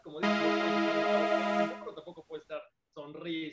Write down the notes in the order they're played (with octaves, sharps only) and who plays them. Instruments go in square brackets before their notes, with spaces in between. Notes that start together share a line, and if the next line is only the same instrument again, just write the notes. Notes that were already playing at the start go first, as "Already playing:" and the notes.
[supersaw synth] G#3 E4 D#5 F5